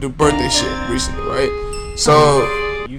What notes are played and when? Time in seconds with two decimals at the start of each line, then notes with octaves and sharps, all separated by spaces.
0.22 C2 D#3 D4 F5 A#5
0.54 C4 D5 G#6 A6
1.14 G#4
1.73 E7
2.06 C#3 A#3 G4 C6
2.34 G#4 D5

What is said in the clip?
to do birthday shit recently, right? So you